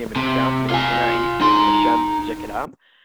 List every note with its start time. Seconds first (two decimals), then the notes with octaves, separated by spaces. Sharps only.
0.16 C3
0.70 F4 G#5
1.40 D#4 C6